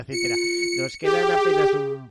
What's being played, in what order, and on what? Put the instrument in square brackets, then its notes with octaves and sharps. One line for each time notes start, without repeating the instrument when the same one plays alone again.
[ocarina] F4 [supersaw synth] C#7
[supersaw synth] G4 [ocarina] G#4